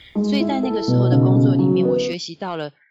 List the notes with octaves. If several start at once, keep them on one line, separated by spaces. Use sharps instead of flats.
G#3
E4
A4
B2
C#3
C#3
F#3
B3